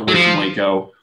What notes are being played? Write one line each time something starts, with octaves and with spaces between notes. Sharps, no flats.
F#3
F3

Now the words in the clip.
away from waco.